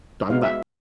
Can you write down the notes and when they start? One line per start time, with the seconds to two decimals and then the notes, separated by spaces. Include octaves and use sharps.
0.30 G#3 B3 D#4 F#4 F5
0.43 E5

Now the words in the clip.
短板，